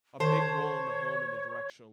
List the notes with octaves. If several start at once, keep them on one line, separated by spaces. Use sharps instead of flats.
D#3 C5 C#5 A5